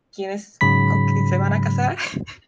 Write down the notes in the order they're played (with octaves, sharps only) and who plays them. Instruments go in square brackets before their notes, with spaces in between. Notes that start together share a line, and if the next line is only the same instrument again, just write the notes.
[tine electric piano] G#2 C#3 F#3 B5 B6